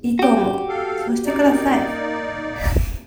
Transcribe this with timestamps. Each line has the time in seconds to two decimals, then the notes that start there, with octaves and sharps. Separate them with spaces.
0.19 F#4 G4
0.69 A4 F5
1.26 A#3 D#4 D5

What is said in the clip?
いいと思う。そうしてください。